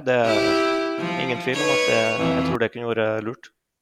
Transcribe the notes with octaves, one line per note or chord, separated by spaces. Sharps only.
E4 G4
F3
D#4 B4 C#5
F2 E3